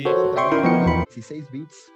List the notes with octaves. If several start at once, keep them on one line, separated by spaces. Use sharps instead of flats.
F#4 A4 A#4 C5 C#5 F#5
D5 E5 G5 C6 C#6
C#4 D#4 E4 A#4 G5
F3 B3 D#4 C#7
E2 B5